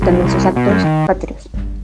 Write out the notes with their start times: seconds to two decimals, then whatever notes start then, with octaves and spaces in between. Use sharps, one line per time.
0.02 B1
0.24 C2
0.56 B2
0.70 F#2
0.84 D#3